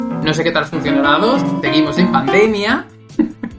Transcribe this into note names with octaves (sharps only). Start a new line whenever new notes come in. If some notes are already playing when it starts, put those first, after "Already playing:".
Already playing: A#3 C4
E2 B2
E2 C3 E3
C#4 D#4
D4 E4
F#2 C#3 E3
D#4 F4
A#2 F3
F4 G4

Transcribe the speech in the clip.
No sé qué tal funcionará a dos, seguimos en pandemia.